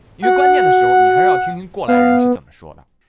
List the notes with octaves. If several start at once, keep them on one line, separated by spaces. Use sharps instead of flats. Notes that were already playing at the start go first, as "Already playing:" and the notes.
F#4 F#5
B3 F5